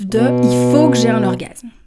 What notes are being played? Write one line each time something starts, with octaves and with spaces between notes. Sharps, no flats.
B2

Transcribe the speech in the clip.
de il faut que j'ai un orgasme.